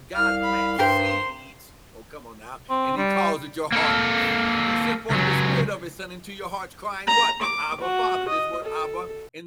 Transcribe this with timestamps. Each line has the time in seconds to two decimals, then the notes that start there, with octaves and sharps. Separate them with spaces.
0.15 C2 F5 F6
0.44 B5
0.79 G2 G4 A#4 C5 C6
2.70 C4
2.97 G3
3.72 A#3 A4
5.10 C#2 F#3
7.07 A#5
7.41 D6
7.81 F#4
8.28 D#5
8.64 A4